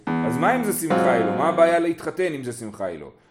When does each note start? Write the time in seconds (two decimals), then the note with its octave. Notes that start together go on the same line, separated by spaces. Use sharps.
0.07 E2
0.90 G#2 F#3 C4 F4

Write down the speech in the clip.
אז מה אם זה שמחה היא לו? מה הבעיה להתחתן אם זה שמחה היא לו?